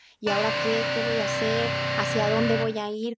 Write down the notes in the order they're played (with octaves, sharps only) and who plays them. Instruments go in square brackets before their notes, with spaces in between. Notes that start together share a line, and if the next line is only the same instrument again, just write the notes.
[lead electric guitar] C3 D4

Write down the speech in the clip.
¿y ahora qué? ¿Qué voy a hacer? ¿Hacia dónde voy a ir?